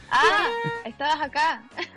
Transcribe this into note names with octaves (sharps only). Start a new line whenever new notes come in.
A4
D#4
F4
A#4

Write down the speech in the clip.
Ah, estabas acá.